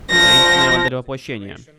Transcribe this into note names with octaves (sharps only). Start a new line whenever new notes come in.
F3 A#6